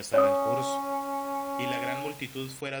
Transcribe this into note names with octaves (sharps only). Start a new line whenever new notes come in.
C#4 C#5 D#6